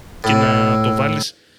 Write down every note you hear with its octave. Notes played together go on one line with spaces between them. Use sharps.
A2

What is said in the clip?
και να το βάλεις